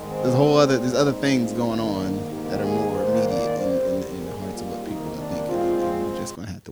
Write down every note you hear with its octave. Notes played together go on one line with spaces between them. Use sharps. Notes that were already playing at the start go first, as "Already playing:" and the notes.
Already playing: G#2 D#3 G#3
C4
A#2 G#3 C4
D4
A#2 G#3 C4 D#4
F4
G#2 D#3 A#3 D4
D#4
G#2 D#3 A#3 G4
G#4
G#2 D#3 A#3 C5
D5
D3 G3 C4 C5
A#4
G#2 G3 A#3 G#4
F4
C3 D#3 A#3 D#4
D4
A#2 G#3 C4 F4
F4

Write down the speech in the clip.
there's a whole other there's other things going on that are more immediate in in, in the hearts of what people are thinking, and, and we're just gonna have to